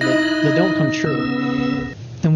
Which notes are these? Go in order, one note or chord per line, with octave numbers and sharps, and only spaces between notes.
D#4 E4 D#5 F#6 A#6
C#3 B3 E6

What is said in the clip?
that, that don't come true, then